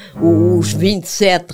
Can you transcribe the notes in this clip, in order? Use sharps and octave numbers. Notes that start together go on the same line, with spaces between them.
G#2